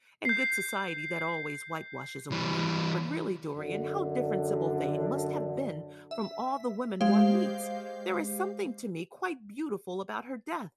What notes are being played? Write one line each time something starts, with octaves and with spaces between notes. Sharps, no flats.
G6 C7
E3 G3
F#2 D3
E5
G#3 G4 C5 F5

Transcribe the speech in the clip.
And good society that always whitewashes a woman. But really, Dorian, how different Sybil Vane must have been from all the women one meets. There is something to me quite beautiful about her death.